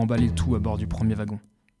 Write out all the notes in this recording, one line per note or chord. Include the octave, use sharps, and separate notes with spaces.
E2